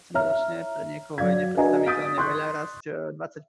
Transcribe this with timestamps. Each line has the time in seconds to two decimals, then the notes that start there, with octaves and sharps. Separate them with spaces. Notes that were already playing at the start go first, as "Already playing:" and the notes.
0.14 C#5 E5 A#5 F6
1.18 F#3 D5 F5 G#6
1.57 D4 F#4 B4 D#5 G#5 A#5
1.86 D#6 G6 A6 B6 D7
2.18 C6 C#6 F#6 G6